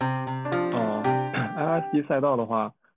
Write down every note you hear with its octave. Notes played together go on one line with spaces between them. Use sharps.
C3 C4
C3
D4
F3 F4
D4
C3 G4